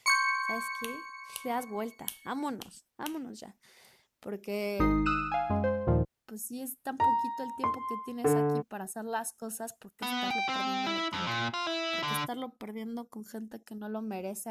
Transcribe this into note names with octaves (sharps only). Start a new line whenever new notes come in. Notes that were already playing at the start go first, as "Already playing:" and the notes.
C6 C#6 G6 C#7
G#1 D#3 G#3 D#4 D#6 C7
D#6 E6 F#6 D#7 E7
F5 G#5
F#2 G#3
C5
D#2 A#2 D#3 F3
A#5
C6
D3
B3
G5
C4
E4
F2
A#2
F4
E4
D3